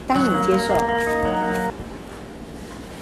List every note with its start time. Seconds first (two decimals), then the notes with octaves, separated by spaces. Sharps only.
0.16 F#3
0.34 A#3
0.53 A#3
0.70 A#3
0.88 A#3
1.07 D#4
1.25 F#3
1.42 A#3